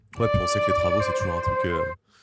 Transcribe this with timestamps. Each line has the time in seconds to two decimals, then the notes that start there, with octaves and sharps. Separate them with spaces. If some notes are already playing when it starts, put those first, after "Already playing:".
0.18 D5
1.00 C5
1.40 C5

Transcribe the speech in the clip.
Ouais, puis on sait que les travaux, c'est toujours un truc. euh,